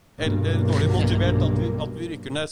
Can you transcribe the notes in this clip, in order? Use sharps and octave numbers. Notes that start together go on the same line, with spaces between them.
B1 G2 A#3